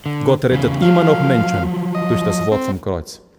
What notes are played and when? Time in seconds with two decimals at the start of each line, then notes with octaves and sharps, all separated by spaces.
0.06 D3
0.51 E2 C#3
0.82 F3 F#3 F5
1.95 D#5
2.52 C4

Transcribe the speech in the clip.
Gott rettet immer noch Menschen durch das Wort vom Kreuz.